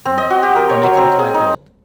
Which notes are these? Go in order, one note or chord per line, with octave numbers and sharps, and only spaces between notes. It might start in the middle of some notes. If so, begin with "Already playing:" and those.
C4
D#5
F#4
G4
A#4
C#5
F#3
C4
G#4
D#4